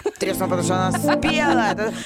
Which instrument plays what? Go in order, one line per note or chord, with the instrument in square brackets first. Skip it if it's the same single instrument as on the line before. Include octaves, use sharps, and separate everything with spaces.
[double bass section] A2 E3 A3 C4 [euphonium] E4
[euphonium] E4
[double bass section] A#2 F3 A#3 C#4 [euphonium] D4
[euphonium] E4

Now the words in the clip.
треснула, потому что она спелая.